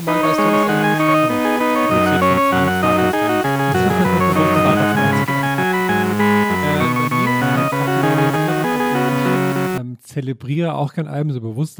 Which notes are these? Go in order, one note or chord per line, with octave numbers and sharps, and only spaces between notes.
D#4 B4
C#5
G#3 C#5
C#5
D#3 F#5
G#5
D#4 C#6
C#5
D#5
B3
G#4
D#4 B4
C#5
F#2 D#5
F#5
C#4 C#5
C#5
F#2 F#5
F#5
D#4 D#5
F#4
D#4 G#4
F#4
C#3 G#4
G#4
F#2 F#4
G#4
F#2 B4
C#5
D#4 C#5
D#5
G#2
F#5
C#3 G#5
B5
C#3 B5
G#5
F#3 G#5
B5
G#2 G#5
G#3 B5
F#2
B2 C#6
C#6
B2 C#6
B5
C#3 F#5
D#5
C#3 B4
F#4
D#3 G#4
G#4
D#3 G#4
F#4
B3 G#4
G#4
C#3 F#4
F#3
F#3